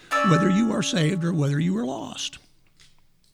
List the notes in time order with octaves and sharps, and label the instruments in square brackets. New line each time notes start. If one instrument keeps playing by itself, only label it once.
[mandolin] C#4 D5 E6